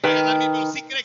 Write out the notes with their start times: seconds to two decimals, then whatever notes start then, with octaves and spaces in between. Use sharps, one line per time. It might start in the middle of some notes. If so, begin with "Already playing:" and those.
0.03 D#3 B4 G5